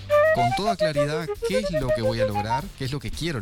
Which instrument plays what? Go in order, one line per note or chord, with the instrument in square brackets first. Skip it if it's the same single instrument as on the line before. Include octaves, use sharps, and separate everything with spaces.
[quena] D5
D#5
F5
G5
F5
D#5
D5
A#4
G#4
A#4
C5
D5
D#5
D#5
C5
C5
G#5
A#5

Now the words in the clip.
con toda claridad, qué es lo que voy a lograr, qué es lo que quiero